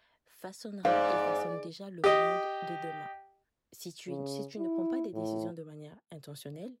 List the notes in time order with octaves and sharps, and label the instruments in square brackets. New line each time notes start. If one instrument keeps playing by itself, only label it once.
[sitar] G#2 [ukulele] C5 F5 [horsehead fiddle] D5
[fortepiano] G4 D#5
[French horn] C#3
E4
A2